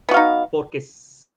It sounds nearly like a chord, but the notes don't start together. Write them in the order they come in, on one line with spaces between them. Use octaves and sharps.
B3 F#4 F5 D#4